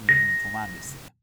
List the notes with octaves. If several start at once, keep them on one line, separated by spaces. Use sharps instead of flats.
A#6